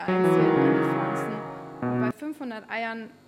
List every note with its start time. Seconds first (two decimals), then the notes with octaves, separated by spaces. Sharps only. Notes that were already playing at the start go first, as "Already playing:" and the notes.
0.08 F#3
0.24 E3
0.40 D#3
0.56 C#3
1.82 B2